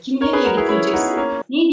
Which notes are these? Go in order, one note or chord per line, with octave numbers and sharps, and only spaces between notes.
A#4 C#5
G#4 B4
F#4 A#4
E4 G#4
C#4 E4
B3 D#4
A#3 C#4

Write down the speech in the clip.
kimi nereye getireceksin, neyi